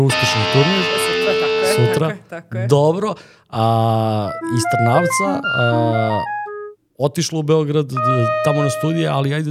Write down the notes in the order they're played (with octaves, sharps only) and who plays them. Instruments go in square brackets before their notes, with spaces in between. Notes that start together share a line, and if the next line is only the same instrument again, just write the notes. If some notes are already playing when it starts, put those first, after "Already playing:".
[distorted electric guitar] A4 D#5
[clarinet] E5
E4
F5
C5
C6
C#4
F6
D#4
F5
A#5
G#5
G#4
[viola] D#5 [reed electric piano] D#6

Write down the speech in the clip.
uskršnji turnir. Je sutra, tako je. Sutra. Tako je, tako je. Dobro. A, iz Trnavca a, otišla u Beograd tamo na studije, ali ajde